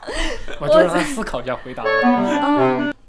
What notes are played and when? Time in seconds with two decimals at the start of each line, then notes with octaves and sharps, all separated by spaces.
1.84 D4 A4 C#5
2.03 B3
2.16 C3 G3
2.30 D4
2.57 C3
2.77 D4